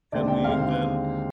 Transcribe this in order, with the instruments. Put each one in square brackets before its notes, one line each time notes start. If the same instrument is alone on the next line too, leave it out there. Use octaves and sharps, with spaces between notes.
[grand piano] D#2 D3 G#3 C4 D5
G5
D#2 D3 G#3 C4 F5